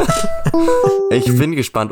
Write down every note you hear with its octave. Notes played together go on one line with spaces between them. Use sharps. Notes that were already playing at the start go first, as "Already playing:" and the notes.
E5
E4
B4
G4
B2